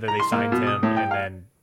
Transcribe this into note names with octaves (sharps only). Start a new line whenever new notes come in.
A#5
C6
A#3
B2
D#6
A2
G5
F5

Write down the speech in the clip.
that they signed him, and then